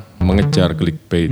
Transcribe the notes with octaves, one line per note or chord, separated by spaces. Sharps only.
F2
E2
D3
D#3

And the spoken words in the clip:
mengejar clickbait.